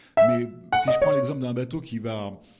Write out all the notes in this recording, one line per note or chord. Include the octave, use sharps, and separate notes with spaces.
E5
F#5
D#5
C#5